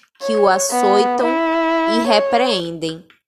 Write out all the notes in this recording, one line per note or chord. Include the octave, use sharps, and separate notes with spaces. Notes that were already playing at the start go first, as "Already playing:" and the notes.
C#5
B3
E4
C#5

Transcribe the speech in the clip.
que o açoitam e repreendem.